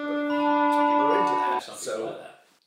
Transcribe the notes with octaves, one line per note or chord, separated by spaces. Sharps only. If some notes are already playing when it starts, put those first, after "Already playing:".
Already playing: D4
D4 B5
A5
B5
A5
B5
B5
D6
F#4 B5